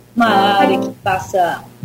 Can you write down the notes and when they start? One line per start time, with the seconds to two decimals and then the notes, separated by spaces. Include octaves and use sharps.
0.24 A2 G3 C4
0.59 A2 G3 C4 D4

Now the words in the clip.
uma área que passa